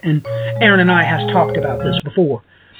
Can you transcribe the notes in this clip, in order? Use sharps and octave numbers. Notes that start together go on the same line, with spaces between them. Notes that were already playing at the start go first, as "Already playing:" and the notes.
A#2 C#5
G#3
A#2 G#5
F5
G5
G#3 G#4
C5
D#2 C#5
C#3 F3 G#3